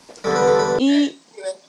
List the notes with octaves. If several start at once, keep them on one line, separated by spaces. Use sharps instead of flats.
E2 D3 G3 A4
B4
A4
B4